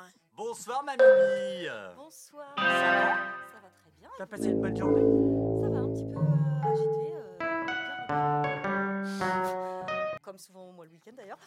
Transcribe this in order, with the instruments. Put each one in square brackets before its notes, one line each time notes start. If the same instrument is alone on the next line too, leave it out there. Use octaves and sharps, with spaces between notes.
[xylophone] C5
[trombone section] C3 F3 [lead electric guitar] G3 [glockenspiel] D#6 G6
[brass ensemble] A1
[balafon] D4 A4
D3 E3
A4 G#5
[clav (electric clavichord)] E4
F#5
D3
C#5
G3
F#3
D#5